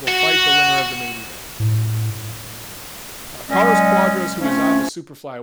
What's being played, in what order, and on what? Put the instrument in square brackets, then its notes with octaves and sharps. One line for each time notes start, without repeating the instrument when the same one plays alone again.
[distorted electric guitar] F#4
[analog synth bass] A2
[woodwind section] A#2 F#3 G#3 C#4 D#5 G#5
F3 A3 C4 C#4